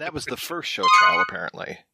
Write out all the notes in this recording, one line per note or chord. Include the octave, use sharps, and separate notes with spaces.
C6 D#6 F#6 C#7